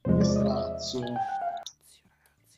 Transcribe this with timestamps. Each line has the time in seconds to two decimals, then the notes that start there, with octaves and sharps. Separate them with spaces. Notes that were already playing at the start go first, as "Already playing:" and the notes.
0.05 E2 C3 F3 G#3 C5
0.21 D5
0.36 D#5
0.50 E5
1.03 G#5
1.16 G5
1.28 F#5
1.42 F5